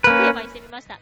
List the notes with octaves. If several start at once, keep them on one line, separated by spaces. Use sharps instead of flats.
A#3 C#4 B4